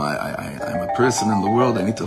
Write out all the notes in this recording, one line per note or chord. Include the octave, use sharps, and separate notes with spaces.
D4 A4 C#5 D5
D5 F5
E5 G5
F5 A5
G5 A#5
F5 A5
E5 G5
C#5 E5
C#4 G4 C#5 D5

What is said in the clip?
I, I, I'm a person in the world. I need to